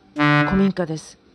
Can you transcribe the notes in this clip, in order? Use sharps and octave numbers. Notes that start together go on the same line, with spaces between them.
D3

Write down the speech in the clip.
古民家です。